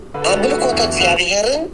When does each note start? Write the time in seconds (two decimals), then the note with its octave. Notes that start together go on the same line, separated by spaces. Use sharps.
0.14 D3 B4
0.22 A4
0.30 F#4
0.37 A4
0.43 A3
0.51 F#4
0.58 E4
0.72 E2
1.00 D3 F#4